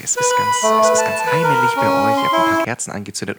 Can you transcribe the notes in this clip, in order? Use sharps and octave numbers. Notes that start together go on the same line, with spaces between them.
B4
B5
A3
B4
A5
B4
A#4
C#4
C6
E4